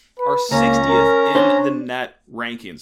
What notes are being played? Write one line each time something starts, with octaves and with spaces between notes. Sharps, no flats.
B4
C#2 A#3 C#4 A#5
A#4
D4 C5 C#5